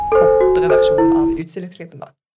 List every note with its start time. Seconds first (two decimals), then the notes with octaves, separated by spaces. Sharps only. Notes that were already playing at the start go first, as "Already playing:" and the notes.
Already playing: G#5
0.12 A4 C5
0.41 F#4
0.70 A4 C5
0.98 E4